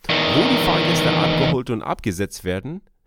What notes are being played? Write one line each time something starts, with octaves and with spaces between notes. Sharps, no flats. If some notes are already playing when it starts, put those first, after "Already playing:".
E2 D#3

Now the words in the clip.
wo die Fahrgäste abgeholt und abgesetzt werden,